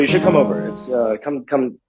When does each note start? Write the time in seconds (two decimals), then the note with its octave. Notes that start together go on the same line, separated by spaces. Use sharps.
0.08 D#3 G3
0.23 F3 G#3